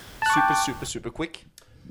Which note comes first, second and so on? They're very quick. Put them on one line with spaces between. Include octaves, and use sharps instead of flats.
A5 F#6 C#6 D6 G5